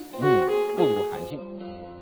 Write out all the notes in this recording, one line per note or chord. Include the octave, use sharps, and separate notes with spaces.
F#4
G#4
G#4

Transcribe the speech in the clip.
吾不如韩信。